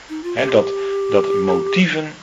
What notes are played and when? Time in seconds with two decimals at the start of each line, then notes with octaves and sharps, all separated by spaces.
0.09 D#4
0.23 F4
0.37 G4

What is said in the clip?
dat, dat motieven